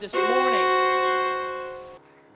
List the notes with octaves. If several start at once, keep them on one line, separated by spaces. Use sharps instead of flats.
F#4 C5